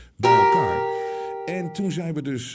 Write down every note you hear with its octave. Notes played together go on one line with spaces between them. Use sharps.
G4 A#4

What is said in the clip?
bij elkaar. En toen zijn we dus.